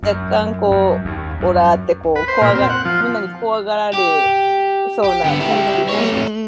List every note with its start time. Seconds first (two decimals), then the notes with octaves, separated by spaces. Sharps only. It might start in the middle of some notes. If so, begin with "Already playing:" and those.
0.03 F#2
0.71 F#2
1.05 D#2
1.40 F#2
2.16 B4
2.28 C5
2.42 A#2
2.55 C4
2.70 F#5
2.85 F3
3.94 G4
5.04 G4
5.25 D3 B3
5.41 E4 G4
5.89 B3 C#5
6.12 F2 A#2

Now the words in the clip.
若干こうオラーってこう怖がみんなに怖がられそうなそうだうね。